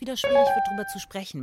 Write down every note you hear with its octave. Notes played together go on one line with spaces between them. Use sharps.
C#5
G#5
G5